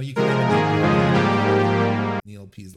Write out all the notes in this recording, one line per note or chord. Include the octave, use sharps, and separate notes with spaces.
C3 F3 G#3 A#4
G#2 D#3 A#3 G#4
F2 C#3 F3 G#3
G#2 G3 A#3 G4
G#2 F3 A#3
G#2 G3 A#3